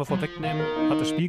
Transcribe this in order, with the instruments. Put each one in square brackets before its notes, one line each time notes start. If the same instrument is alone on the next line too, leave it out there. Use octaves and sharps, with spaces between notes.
[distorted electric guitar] F#3
F3
[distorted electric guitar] D#3 [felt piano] F5
[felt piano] A#4
D#4